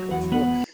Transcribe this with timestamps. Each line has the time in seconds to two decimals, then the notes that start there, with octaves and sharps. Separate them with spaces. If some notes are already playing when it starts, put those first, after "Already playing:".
Already playing: F#3
0.11 E2 F#5
0.32 B3 F#5